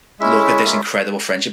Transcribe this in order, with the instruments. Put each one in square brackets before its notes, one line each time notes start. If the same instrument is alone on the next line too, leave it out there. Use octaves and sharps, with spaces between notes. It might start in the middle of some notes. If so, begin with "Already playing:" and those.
[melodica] G#3 C#4 E4 E5
A#3 C#4 F4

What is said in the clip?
look at this incredible friendship.